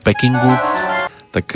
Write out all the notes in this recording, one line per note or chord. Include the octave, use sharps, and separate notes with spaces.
G#5
D4 F#5
C5 E5 G5
D#4 C#5
F#3 A5
F5 C6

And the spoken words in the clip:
Pekingu, tak